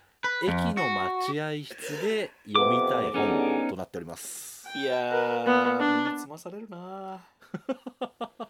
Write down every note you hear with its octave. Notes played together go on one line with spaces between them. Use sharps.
B4
F2
F#4
F2 C3 B3 D6
D3 G3 B3 C#4 D#4 G#4
G5
A#4 B4
B3
D4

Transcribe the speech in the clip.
駅の待合室で読みたい本となっております。いやー身につまされるな